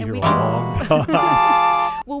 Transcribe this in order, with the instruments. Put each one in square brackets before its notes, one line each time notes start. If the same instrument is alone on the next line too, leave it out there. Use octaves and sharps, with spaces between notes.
[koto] E3 G3 G#3 [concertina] A#3 F#4 B5
[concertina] F4 G#4 F5 [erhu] A5 [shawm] D6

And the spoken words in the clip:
here a can- long time. well,